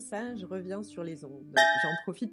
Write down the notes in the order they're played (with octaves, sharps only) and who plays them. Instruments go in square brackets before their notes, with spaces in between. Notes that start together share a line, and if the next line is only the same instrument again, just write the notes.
[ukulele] E5 G#5 [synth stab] G6 A6 A#6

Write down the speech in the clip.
Sages revient sur les ondes. J'en profite